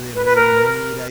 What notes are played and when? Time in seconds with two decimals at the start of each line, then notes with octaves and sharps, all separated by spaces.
0.15 B4
0.25 B4
0.36 A#4